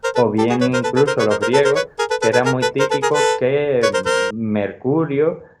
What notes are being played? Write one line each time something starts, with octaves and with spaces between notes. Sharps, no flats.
A#4 C5
A4 B4
G4 A4
F#4 G#4
B4 C#5
A#4 C5
A4 B4
A4 B4
A#4 C5
B4 C#5
A#4 C5
A#4 C5
A4 B4
A#4 C5
B4 C#5
G#4 A#4
A4 B4
A4 B4
A4 B4
G#4 A#4
A4 B4
A#4 C5
A4 B4
G#4 A#4
A4 B4
B4 C#5
A#4 C5
A#4 C5